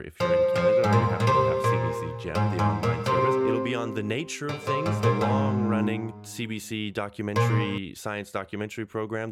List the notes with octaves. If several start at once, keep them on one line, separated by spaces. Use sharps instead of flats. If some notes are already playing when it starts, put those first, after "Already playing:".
F3
F3
G#2
A#2
A#2
C3
A#2
G#2
G#2
A#2
C3
D3
C3
G#2
A#2
G#2
A#2